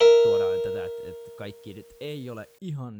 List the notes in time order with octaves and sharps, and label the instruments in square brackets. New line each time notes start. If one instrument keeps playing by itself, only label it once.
[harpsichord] A#4 E5